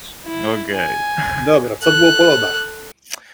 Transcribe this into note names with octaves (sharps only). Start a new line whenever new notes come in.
E4
G#5
A4 F#6